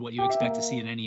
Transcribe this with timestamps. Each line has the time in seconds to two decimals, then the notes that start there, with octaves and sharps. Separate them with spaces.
0.18 G4
0.29 E5
0.40 A#3